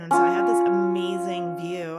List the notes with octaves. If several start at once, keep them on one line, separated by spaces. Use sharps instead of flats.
C#4 F4